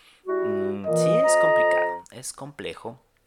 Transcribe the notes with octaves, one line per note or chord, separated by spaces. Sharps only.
G3 E4 F#4
A#2 E3 D#5
F2 A#5